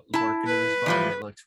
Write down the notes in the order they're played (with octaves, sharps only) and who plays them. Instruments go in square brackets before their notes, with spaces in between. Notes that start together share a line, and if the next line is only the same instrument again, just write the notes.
[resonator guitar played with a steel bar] E4 A5
[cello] B4
[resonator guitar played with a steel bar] E3 F3 G3